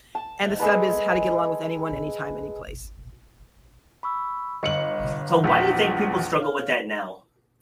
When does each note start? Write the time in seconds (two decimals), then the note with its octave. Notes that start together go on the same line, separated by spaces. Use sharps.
0.15 A5
0.60 G#3 A4 B4
4.03 B5 C#6 E6
4.63 G1 D#5 C#7 F#7
5.29 F#5 A#5
5.44 A#1 E2 G6 B6
6.39 C#5 F5 F6